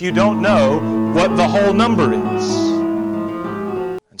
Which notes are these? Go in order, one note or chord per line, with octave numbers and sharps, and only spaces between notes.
A2 E4
A2
D#4
A2
E3 D#4
A2
E4
A2
E3 F4
A2 G4
G#4
A2
G#4
E3 G4
A2
A2
G#2 F#4
F3
F#4
G#2
G#2 E4
F3
G#2
G#2
F3
F3
G#2 G4
F3
F#4
F3